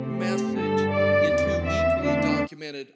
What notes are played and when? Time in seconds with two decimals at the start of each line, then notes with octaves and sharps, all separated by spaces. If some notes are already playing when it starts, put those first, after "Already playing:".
Already playing: C3 A3 C4
0.18 G4
0.55 G2 D3 G3 A4
0.91 D5
1.28 E2 D3 C4
1.64 E5
2.00 E2 D3 A3 C4 D4